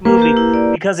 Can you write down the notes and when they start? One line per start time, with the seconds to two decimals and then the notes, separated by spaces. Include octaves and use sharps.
0.05 A#3 B4
0.22 G4
0.37 E4
0.54 D5